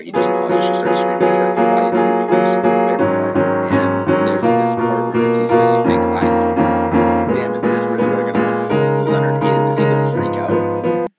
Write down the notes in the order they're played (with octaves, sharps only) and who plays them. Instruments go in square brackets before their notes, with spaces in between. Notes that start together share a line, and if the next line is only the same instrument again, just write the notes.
[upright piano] F#3 B3 F4 G#4
F#3 B3 F4 G#4
F#3 B3 F4 G#4
F#3 B3 F4 G#4
F#3 A#3 F4 G#4
F#3 A#3 F4 G#4
F#3 A#3 F4 G#4
F#3 A#3 F4 G#4
G#2 D#3 F#3 C#4
G#2 D#3 F#3 C#4
G#2 D#3 F#3 C#4
G#2 D#3 F#3 C#4
B2 A#3 F4 A#4
B2 A#3 F4 A#4
B2 A#3 F4 A#4
B2 A#3 F4 A#4
F2 D#3 A#3 C#4 F4
F2 D#3 A#3 C#4 F4
F2 D#3 A#3 C#4 F4
F2 D#3 A#3 C#4 F4
A#2 G#3 B3
A#2 G#3 B3
A#2 G#3 B3
A#2 G#3 B3
C#3 G#3 D#4 A#4
C#3 G#3 D#4 A#4
C#3 G#3 D#4 A#4
C#3 G#3 D#4 A#4
G#2 F3 B3
G#2 F3 B3
F3 B3